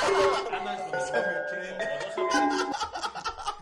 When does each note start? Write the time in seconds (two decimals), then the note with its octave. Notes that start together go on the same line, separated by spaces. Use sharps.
0.08 G4
0.53 F#5
0.93 C5
1.14 D5
1.79 E5
2.18 F#4
2.34 D4